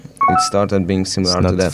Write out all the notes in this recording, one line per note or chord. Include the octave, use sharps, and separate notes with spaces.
C#6
F#5
E6